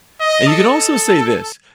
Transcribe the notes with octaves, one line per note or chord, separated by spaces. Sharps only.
D#5
A4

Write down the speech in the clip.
And you can also say this